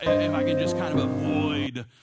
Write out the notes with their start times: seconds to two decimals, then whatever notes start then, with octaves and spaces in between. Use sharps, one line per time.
0.06 G2 C5 D#5
0.35 C4
0.65 F3
0.94 G#1
1.25 G2